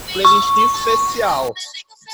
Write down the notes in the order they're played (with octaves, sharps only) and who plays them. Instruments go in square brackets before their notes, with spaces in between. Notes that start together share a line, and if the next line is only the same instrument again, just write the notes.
[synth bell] C#6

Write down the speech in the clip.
Playlist especial.